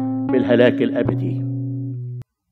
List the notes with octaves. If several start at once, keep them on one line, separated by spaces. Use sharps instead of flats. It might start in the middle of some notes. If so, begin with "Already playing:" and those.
Already playing: A#2 C4
C#4
B2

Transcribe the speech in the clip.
بالهلاك الأبدي.